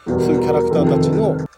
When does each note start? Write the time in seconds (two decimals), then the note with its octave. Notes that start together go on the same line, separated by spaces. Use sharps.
0.06 E2 B2 G3 B3 A#4
0.38 A#4
0.70 F2 C3 D#3 A4
0.87 A4
1.02 B4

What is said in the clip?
そういうキャラクターたちの、